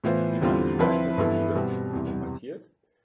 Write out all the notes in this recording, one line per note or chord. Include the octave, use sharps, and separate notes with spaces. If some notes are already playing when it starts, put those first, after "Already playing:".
A2 E3 B3 F4 C5
E2 D3 G3 C4 F4
F3 C4 E4 B4
G2 E3 B3 E4 A4
B2 G3 C4
E2 C3 G3